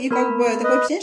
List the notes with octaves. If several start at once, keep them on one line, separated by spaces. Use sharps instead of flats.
B3 A#4 B5
B4 D#5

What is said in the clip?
и как бы такое ощущение,